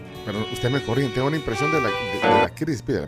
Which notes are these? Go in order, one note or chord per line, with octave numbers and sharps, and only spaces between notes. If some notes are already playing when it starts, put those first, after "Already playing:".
Already playing: F#2 D3
F#4
G4
B4
A2 F#3 A#3 D4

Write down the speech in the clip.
Pero usted me corrigen, tengo una impresión de la, de, de la crispy, de la